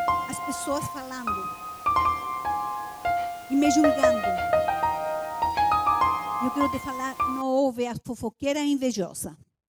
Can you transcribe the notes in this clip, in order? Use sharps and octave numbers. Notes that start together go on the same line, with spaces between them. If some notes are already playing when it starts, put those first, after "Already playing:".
Already playing: F5
C6
D#6
D6
C6
D6
G#5
F5
F5
D#5
D#5
F5
F5
D#5
G5
A#5
A#5
G#5
D#6
D6
C6
C6
D6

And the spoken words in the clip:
as pessoas falando e me julgando. Eu quero te falar, não houve a fofoqueira invejosa.